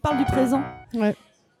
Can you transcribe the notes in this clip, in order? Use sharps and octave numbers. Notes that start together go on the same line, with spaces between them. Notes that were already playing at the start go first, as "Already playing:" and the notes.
B1 F#5
G5
F#5
B2 G3
B1